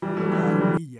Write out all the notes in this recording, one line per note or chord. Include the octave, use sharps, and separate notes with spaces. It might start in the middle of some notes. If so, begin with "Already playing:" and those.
E3 G3
F#3 A3
E3 G3
D3 F#3
E3 G3